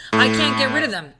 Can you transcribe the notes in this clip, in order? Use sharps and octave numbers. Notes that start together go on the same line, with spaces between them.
A2 A3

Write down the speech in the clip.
I can't get rid of them.